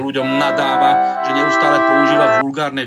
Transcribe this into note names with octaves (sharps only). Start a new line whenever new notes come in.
G3 C4 E4 E5
F#5
C4 E4 G4 E5
A3 C4 E5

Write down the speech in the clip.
ľuďom nadáva, že neustále používa vulgárne